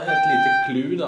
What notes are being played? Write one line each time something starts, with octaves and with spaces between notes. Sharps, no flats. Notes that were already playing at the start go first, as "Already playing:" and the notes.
G5